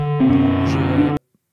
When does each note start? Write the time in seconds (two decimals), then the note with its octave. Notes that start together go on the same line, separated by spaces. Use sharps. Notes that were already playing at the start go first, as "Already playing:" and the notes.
Already playing: D3
0.20 C4
0.29 F#2 C#4
0.66 D3
0.98 D4